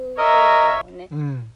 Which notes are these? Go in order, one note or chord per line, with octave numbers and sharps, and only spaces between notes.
A#4 C#5 D#5 E5